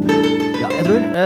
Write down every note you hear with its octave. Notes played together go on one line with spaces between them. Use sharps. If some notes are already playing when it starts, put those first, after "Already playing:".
Already playing: A2 E3 G3 D4
A4
A4
A4
B4
C5
A2 G3 D4 E4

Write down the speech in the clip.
Ja, jeg tror